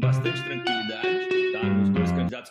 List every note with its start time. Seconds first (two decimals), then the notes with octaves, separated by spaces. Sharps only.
0.03 C3
0.26 F4
0.67 F#5
1.03 F#4
1.31 F#4
1.63 G2
1.96 F2